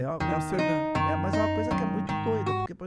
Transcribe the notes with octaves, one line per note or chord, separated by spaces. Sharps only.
E2 D#3
D#4
F#2 D#3
D#4
F#2 D#3
G#2 D#3
F#4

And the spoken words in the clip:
É, uma- é, coisa, é, mas é uma coisa que é muito doida, porque, por